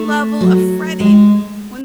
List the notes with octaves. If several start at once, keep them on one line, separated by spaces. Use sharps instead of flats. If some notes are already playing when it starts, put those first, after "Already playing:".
Already playing: A3
F#3
G#3